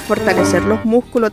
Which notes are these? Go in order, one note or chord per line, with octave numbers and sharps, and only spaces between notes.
A3
F#3
G2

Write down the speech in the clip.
fortalecer los músculos